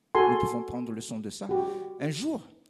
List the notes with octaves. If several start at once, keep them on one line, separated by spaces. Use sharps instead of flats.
F#4 G#4 A4 G#5 A5 C6
F#4 G4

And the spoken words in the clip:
nous pouvons prendre le son de ça. Un jour,